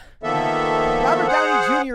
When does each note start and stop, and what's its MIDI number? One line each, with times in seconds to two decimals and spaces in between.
0.23 1.27 51
0.23 1.27 53
0.23 1.27 58
0.23 1.27 59
0.23 1.27 69
0.23 1.27 76
1.28 1.82 68
1.28 1.82 72
1.28 1.82 78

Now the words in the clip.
Robert Robert Downey Jr.